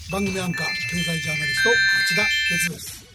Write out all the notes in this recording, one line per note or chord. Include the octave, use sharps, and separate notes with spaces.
E7
D7
E7
A6
D7
C7
E7
G7
E7
D7
C7
A6
G6
A6
A6
C7
E7
D7
G7
E7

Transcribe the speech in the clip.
番組アンカー経済ジャーナリスト町田鉄です。